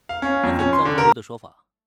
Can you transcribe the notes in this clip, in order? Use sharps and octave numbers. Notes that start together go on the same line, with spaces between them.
F5
C#4
F2
C#4
C6
D3
A#4